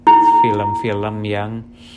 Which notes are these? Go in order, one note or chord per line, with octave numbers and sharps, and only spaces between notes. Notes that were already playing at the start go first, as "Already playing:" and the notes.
E4